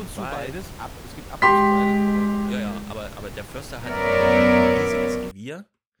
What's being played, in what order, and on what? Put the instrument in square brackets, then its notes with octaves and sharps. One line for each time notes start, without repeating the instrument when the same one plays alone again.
[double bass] G#3 [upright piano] G4 C6 B6
[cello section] F#2 B3 A#4 C#5 D5 E5